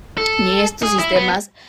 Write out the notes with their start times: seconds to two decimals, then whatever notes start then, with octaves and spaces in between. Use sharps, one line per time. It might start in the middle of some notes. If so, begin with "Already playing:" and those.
0.18 A4
0.83 G#4
0.99 E4
1.16 B3